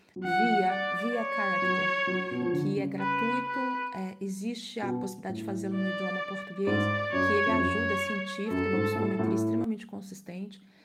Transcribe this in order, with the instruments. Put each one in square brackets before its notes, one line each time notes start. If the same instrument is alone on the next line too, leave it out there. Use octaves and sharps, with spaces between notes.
[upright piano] F#3
[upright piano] F3 [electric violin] F#5
[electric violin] D5
C#5
[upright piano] F#3
F#3
B2
F3
D3
C#3
[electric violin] B4
B4
[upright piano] B2
A2
[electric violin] D5
[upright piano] G#2 [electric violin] D5
[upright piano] F#2 [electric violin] C#5
[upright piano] F2
[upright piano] F#2 [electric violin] C#5
[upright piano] F#2 [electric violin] A4
[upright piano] G#2
A2
A2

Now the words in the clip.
VIA, VIA Character, que é gratuito, é, existe a possibilidade de fazê-lo no idioma português, que ele ajuda, é científico, tem uma psicometria extremamente consistente,